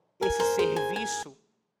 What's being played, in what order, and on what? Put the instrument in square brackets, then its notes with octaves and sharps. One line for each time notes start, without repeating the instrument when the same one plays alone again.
[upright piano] A#4 [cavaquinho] G#5
[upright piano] A#4 [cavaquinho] C5
[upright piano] G#4 [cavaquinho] C5
[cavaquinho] G#5
G#5